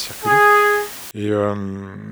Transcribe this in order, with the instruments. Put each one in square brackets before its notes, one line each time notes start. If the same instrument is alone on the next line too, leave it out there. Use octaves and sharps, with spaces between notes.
[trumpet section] G#4